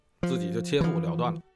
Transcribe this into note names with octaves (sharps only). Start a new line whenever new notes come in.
F3
E3 F3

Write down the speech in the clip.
自己就切腹了断了。